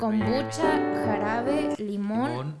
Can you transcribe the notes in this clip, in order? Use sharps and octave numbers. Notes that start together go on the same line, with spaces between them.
A2
G3 D4 F#4 A4
A2
G3 D4 F#4 A4